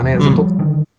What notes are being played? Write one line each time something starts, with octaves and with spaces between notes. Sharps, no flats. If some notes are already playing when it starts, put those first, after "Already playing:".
Already playing: E2 C3
F3 G3
F3 G3
D3 D#3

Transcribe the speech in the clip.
Mm. Zato,